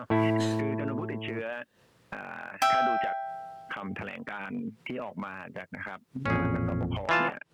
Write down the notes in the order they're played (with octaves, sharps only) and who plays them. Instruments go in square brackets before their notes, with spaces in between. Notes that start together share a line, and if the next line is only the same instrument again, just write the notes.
[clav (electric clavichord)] A2 E4
[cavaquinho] E5 G5
[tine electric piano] A1 F2 A#2 [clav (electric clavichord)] C#4 G#4
[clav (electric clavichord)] E3 F4 A5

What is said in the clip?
คือจำนวนผู้ติดเชื้อถ้าดูจากคำแถลงการที่ออกมาจากนะครับจากสบคเนี่ย